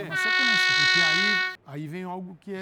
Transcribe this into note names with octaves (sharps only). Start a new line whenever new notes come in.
F#4